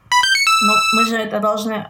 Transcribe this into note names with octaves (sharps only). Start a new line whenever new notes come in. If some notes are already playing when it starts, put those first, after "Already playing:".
B5
G6
C#7
E6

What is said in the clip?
Но мы же это должны...